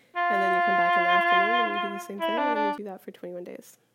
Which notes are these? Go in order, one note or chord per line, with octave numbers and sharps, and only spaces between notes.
F4
E4
D4
D4